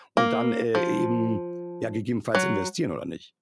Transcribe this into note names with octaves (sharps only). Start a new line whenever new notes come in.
A#3
F3
F#3